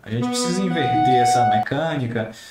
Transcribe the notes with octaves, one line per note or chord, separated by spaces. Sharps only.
B3
F#5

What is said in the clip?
A gente precisa inverter essa mecânica